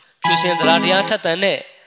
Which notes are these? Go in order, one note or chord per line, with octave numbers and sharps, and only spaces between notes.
E3 G#5 B5
G#3 C4 B5 D6